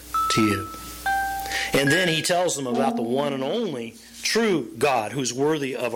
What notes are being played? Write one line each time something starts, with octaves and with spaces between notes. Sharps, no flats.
E6
G5 G6
G#6
A#3 B3 A4 A#4 F5 F#5